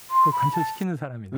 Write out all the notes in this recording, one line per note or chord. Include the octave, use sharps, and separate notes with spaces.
C6
B5
A5